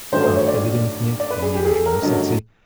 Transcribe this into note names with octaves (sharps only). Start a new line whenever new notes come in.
A1 G2 D#3 F#3 A3 C5
C5
C#5
D5
D5
B4
G#4
G4
G#4
A4
A#4
G2 D3 F#3 A3 C#4 D#5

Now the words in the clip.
a evidentně jí leží na srdci